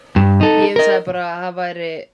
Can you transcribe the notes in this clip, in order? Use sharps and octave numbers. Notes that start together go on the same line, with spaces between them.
G2
D#4 A4
A#4 D#5